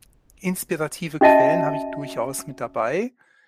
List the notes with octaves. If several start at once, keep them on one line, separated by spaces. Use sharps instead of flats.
C#4 F#4 D#5 E5 A5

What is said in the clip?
inspirative Quellen habe ich durchaus mit dabei.